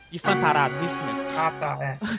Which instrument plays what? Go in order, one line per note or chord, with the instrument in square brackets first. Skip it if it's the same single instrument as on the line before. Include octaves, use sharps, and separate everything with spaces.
[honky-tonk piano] C#2 F#4 B6 [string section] A#3
[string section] C#4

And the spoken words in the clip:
De fantarado, isso mesmo. Ah, tá, é.